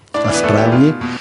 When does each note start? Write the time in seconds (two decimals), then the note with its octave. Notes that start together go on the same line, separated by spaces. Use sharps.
0.14 A2 D4 D5
0.24 D4 D5
0.29 E3 B3 B4
0.43 A2 A3 A4
0.58 E3 G4
0.72 B2 F4
1.01 B2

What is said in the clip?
A správne,